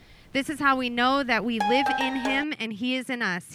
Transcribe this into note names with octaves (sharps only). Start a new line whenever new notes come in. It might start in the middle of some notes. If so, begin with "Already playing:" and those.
G#5
C4
A#5
G#3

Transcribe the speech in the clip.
This is how we know that we live in Him and He is in us.